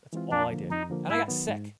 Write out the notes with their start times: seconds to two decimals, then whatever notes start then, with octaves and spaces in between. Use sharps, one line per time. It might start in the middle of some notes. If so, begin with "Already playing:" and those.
0.13 E3 G#3 C4 F4
0.31 F2 D4
0.51 D3 F3 A#3
0.70 F2 D#4
0.90 D3 F3 A#3
1.09 G#2 E4
1.28 D#3 F#3 B3
1.48 G#2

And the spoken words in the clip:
That's all I did. And I got sick.